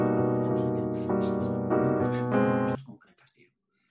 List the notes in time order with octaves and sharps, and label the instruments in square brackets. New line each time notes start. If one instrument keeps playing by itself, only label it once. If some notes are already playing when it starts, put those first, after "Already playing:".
Already playing: [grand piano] B2 G3 A#3 D#4 F#4
B2
G3 A#3 D#4 F#4
B2
G3 A#3 D#4 F#4
B2
G3 A#3 D#4 F#4
B2
G#3 C4